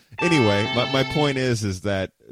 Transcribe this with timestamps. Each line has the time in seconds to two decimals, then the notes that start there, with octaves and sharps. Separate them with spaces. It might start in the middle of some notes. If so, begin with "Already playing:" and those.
0.19 G4 A5
0.34 A4
0.65 C3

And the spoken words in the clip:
Anyway, my my point is is that